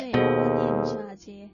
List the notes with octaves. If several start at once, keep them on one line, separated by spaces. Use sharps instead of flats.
D#2 B2 G#4 A4 C5